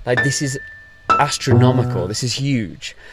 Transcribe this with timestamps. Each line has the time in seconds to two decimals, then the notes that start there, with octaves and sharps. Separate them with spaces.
0.17 A6
1.10 E6
1.51 B2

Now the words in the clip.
Like this is astronomical. This is huge.